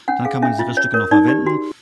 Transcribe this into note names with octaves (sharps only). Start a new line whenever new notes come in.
C#4 F#5
G#4 F5
C#4 E5
F4 D#5
C#5
A#4 C#5
D#4 D5
G4 D5
F#4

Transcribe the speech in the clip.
Dann kann man diese Reststücke noch verwenden.